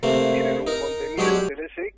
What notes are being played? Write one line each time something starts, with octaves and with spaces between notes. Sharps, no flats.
C3 A3 A#3
D#4 A#4
F#3 G#3 D4 G4 C#5